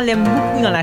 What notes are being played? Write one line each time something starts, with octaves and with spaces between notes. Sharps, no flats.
F3
A#2
A#2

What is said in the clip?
l'aiment beaucoup dans la